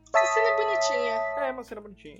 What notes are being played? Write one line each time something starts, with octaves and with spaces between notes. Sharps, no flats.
C#5 E5 A5 D#6 B6